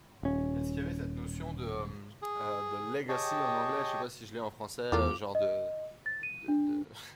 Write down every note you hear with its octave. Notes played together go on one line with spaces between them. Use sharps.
D#1 C#4
G#4
G4 G#4 C#5 D#5 G5 A5
E2 A3 F4 A#4 D6
D#5
A6
D#7
D4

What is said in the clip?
Est-ce qu'il y avait cette notion de, de legacy en anglais? Je sais pas si je l'ai en français, genre de, de